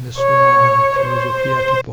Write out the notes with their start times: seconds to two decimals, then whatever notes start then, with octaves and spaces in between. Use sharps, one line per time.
0.19 C#5
1.01 C5